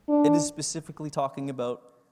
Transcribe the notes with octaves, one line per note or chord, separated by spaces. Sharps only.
D4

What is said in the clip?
It is specifically talking about